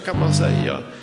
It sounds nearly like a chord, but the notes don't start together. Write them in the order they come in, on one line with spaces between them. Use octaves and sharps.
G2 D3 G3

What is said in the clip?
kan man säga